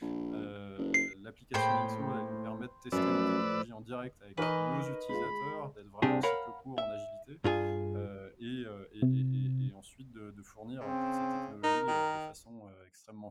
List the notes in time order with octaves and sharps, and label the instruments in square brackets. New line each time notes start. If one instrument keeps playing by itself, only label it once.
[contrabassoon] A#1
F#1
[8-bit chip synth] C7
[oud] A2 A#3 G#4 [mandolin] C5 G5 B5
[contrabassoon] F#2 [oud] F3 A3 [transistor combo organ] B4 D5 E6
[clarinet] E3 [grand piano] D#4 A#4 C#6 [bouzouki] B4 D#5
[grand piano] G#3 F4 [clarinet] B5
[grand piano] G#3
[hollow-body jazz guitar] C2 C3 C4 D4 G4 G#4
A#4 C#5 F5 F#5 B5
E5
G2 F4 G#4
[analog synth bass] C3
[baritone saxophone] C#3 [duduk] C4
[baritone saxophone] D#4 [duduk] A#4
[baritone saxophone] D#3